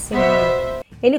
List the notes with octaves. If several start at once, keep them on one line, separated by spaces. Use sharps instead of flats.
B2 B3 C5 E5